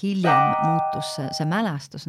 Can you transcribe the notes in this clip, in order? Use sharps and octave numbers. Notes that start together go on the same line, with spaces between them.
D#5 E5 F#5 G5 A#5 D6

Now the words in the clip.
hiljem muutus see, see mälestus